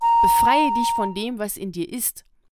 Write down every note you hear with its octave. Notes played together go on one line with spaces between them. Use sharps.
A#5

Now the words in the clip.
Befreie dich von dem, was in dir ist.